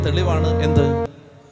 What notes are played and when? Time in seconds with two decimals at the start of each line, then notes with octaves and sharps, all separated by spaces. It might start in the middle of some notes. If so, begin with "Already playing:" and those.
Already playing: F2 C#3
0.24 A#3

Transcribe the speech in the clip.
തെളിവാണ് എന്ത്?